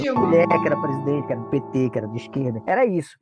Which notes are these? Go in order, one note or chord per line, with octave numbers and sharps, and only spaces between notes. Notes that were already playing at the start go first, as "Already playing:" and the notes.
A2 E3 G3 A5 C#6
A5 C#6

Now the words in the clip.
Era a mulher que era presidente, que era do PT, que era de esquerda. Era isso.